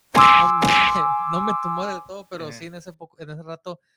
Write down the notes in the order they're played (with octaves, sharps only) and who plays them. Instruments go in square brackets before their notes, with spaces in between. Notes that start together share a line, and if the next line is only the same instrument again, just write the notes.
[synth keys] G#5 C6 D6 E6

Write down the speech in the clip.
no me, no me del todo, pero sí en ese poco, en ese rato